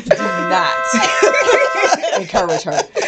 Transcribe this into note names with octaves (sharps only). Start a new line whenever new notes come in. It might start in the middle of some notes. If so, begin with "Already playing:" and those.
C5 E5